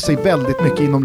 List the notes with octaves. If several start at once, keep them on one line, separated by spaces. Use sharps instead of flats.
G2 F3 D5
A4
B4
C5
G2 F3 B4
A4